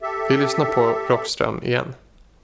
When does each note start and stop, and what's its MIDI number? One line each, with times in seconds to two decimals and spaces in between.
0.01 1.25 67
0.01 1.25 69
0.01 1.25 76